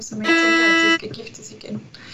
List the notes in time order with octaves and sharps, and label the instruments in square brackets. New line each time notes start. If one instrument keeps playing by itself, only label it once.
[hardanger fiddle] E4